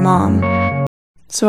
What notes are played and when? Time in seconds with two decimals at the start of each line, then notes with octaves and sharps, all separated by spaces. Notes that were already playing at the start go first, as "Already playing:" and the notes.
Already playing: C#3 F#3
0.14 F#2
0.42 A#3 C#5
0.72 C#3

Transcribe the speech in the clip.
mom. So